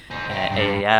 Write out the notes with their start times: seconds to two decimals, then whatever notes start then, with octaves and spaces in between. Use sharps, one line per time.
0.11 C5 G#5
0.31 G5 A#5
0.51 G2